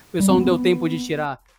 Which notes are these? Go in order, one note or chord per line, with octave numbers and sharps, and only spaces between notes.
G3
C4
B3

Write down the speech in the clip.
O pessoal não deu tempo de tirar.